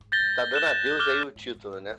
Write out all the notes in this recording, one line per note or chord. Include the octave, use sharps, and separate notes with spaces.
G6 A6 A#6 G7
F#6 E7 G7
D6 F6 G7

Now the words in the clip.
Tá dando adeus aí o título, né?